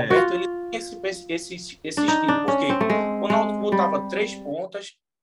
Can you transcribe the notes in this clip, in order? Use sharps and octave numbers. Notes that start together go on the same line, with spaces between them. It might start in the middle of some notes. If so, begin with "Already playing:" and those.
F#4
F4
D4
D#4
D4
C#4
C4
A3
G#3
G#3
G3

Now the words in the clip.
Roberto ele tem esse, esse, esse estilo. Por quê? O Náutico botava três pontas,